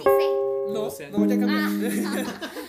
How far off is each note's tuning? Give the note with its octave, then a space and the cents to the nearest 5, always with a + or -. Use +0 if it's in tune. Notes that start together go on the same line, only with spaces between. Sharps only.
G4 +30 C#5 -30
G#3 -40 D#4 +0